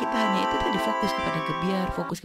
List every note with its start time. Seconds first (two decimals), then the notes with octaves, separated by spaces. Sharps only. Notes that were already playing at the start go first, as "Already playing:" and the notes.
Already playing: A3 C4 E4 G4
0.14 B5
0.73 C4 E4 G4
1.02 C6
1.18 D6
1.32 C#6
1.91 C#4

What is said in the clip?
kita hanya itu tadi fokus kepada gebiar, fokus